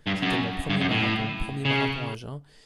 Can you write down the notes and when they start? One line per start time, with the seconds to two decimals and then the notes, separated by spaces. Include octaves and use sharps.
0.07 G2
0.22 F#2
0.70 G2
0.81 F#2
0.91 A2
1.65 C#3